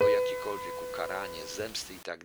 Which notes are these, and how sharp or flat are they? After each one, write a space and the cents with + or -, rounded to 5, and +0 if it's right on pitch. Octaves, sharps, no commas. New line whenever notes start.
B4 +25